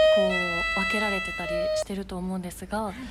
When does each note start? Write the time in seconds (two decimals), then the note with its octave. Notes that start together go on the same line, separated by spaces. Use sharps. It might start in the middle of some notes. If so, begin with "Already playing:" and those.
Already playing: D#5
0.31 E5
1.45 D#5